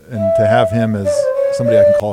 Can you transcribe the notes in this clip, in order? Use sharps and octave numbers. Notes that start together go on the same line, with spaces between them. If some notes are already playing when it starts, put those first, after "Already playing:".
E5
D5
C#5
C5
C#5
D5